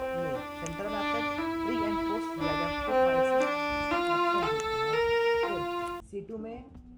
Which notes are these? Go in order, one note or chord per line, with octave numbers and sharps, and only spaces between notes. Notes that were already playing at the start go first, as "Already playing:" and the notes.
Already playing: C4
D4
D4
E4
D4
C4
D4
F4
A4
A#4
F4